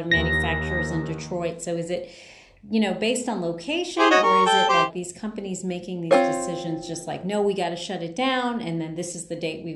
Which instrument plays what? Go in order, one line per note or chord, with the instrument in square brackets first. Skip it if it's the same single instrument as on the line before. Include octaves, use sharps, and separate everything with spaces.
[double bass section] D#2 [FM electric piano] A#6
[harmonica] G4 G#4 C5
F#4 C#5 D#5
A#4 C#6
A4 G5
G4 C5
[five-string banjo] C4 D4 F4 C5 C#5